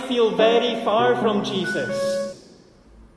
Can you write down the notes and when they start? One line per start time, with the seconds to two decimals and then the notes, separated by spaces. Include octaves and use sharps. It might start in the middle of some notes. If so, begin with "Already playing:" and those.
0.39 G3 D4 C#5 F5
0.99 C3 F#4
1.22 G#3
1.64 F#6
1.89 C#5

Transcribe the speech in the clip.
feel very far from Jesus.